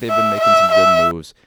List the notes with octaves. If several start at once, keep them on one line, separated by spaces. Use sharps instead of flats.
E5
E5
E5